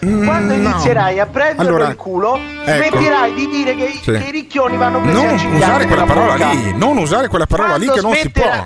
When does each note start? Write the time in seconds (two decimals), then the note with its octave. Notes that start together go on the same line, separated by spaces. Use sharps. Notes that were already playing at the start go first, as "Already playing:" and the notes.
0.07 D#1
0.25 F2 G#2 B2
0.38 B2 F#3
0.52 G2
0.64 E2
0.86 C3 D#3 C#4
2.35 D4
2.93 G4
4.65 G2 E4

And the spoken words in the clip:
Mm, Quando no. inizierai a prenderlo Allora, in culo, ecco. smetterai di dire che, i- Sì. che i ricchioni vanno presi a non usare quella parola bocca. lì, non usare quella parola lì Quando che non si può.